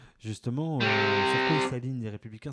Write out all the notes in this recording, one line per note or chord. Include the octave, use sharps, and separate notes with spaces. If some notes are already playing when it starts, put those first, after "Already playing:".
C3 G3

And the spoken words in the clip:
justement, euh, sur quoi ils s'alignent les républicains?